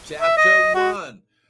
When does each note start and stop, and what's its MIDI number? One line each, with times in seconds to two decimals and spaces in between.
0.21 0.35 76
0.37 0.70 75
0.75 0.89 66